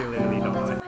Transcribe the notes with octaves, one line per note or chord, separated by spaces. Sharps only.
C2 A#2 G3 D5
C5